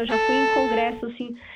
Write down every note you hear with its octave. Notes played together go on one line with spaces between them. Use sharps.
A4